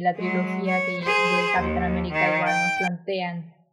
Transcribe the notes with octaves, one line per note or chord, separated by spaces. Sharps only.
F#3 G#3
C#5
G#4 C5
D#2
D#3
G5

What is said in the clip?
la trilogía que, de Capitán América igual nos plantean